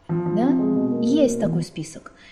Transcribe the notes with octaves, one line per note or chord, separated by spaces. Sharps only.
F3
F3
C3
G#3
B2
A#3
A#3
B2
E3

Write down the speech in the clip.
Да? Есть такой список.